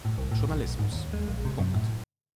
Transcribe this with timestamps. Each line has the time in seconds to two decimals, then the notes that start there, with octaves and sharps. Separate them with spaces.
0.05 A2
0.18 C2
0.31 A2
0.49 B1
0.64 B1
0.79 G#2
0.92 D#2
1.13 G#3
1.28 A#1
1.45 C3
1.59 F#2
1.74 A2